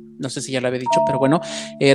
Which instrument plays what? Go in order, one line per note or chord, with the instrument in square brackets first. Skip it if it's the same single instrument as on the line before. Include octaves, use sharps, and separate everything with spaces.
[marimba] E5 A#5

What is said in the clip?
no sé si ya lo había dicho, pero bueno, eh,